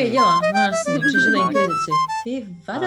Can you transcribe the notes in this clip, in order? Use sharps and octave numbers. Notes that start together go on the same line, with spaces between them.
C6
D#5
G5
E5
D5
G#6
G6
C#6
C#5
E6
C6
A5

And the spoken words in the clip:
věděla, no jasně, přežili inkvizici. Ty vado.